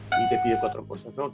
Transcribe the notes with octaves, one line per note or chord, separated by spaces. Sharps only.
F#5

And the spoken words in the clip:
y te pide cuatro cosas, ¿no?